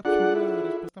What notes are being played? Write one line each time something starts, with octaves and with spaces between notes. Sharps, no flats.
D4 F4 G#4 A4 F#5
E4